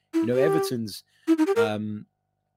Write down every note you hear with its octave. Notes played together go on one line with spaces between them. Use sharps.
E4
G4
E4
D#4
G4
A#4